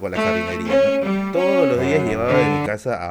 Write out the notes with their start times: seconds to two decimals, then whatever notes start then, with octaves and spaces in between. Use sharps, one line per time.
0.15 A3
0.68 C#4
1.03 G3
1.36 C#4
1.77 F#2
2.27 D3